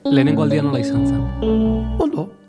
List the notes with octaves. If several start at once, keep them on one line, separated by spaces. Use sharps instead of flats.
C#4
A2
C#4
C#4
B1
B1
A3
B1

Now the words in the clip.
Lehenengo aldia nola izan zen. Ondo,